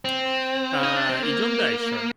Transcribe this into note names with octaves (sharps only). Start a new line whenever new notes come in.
C4
D#4
D4
C4
A#3